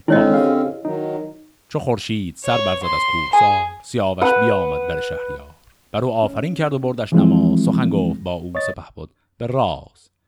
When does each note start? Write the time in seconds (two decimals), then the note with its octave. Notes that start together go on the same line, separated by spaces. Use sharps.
0.08 D3 D#3 G#3 C4 C#4 E4 C#5 D#5
0.34 G4 G#4 F5
0.85 D#3 F#3 D#4
2.44 C#5
2.83 C6
3.33 G#4 G#5
4.22 B4 F#5
6.23 C#4
7.12 E3 F3 G3 G#3 C4 E4
8.55 C#5 D#5 A6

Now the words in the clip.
کاخ. چو خورشید سر برزد از کوهسار سیاوش بیامد بر شهریار. بر او آفرین کرد و بردش نما سخن گفت با او سپه بود به راز.